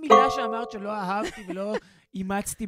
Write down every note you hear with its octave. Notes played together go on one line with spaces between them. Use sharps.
A4 C5 F5 F#5 C#6 D6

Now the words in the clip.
מילה שאמרת שלא אהבתי ולא אימצתי